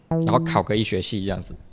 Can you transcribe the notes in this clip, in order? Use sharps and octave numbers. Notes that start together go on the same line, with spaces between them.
E3